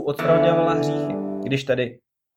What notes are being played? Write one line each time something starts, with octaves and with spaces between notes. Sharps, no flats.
E2 D3 E3
D3
G2